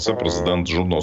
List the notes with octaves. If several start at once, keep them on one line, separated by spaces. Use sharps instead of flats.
A2
B2
F2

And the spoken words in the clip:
це президент жодного